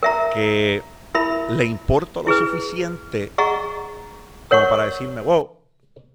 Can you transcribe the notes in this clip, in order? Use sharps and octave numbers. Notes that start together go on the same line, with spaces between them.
A#4 E5 A#5
E4 A#4 E5 B5
E4 G#4 B4
G#4 D#5 F#5 A#5 C#6
A#4 C#5 F#5 C#6